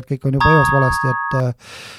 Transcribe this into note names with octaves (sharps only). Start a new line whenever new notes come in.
A#5 C#6 D#6 G#6